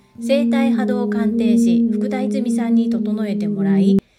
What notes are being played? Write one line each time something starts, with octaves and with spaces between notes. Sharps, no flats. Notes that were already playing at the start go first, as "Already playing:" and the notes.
A#3
G#3
A#3
G#3
A#3
G#3
G3